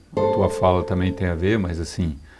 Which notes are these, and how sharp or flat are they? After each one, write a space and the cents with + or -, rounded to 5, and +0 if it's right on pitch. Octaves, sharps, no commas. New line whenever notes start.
A4 +5 C5 +10